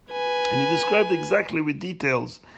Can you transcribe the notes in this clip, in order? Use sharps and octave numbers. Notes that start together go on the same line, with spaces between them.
B4 G#5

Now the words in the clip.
And he described exactly with details